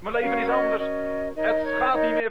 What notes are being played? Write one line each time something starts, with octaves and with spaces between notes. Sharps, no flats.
D#5
C#4 F#4 A#4 C#5 F5
D#5
C#4 F#4 A#4 C#5 D#5
D#4 A#4 C#5 D#5
C#5
D#4 A#4 C#5 D#5